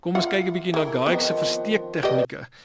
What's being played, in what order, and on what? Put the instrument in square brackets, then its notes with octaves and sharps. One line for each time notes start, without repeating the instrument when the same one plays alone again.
[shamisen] F4 E5 F#5
E3 A#4
[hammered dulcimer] D#3 F3 C4 [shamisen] B3
[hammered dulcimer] B2 D5 [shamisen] G4 D#5